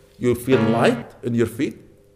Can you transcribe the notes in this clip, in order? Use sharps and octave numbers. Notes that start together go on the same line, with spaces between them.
C#3 A#3 C#4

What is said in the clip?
you feel light in your feet